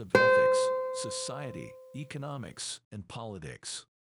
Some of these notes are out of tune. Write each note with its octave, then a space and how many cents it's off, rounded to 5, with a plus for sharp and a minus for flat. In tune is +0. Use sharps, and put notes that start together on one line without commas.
C5 -20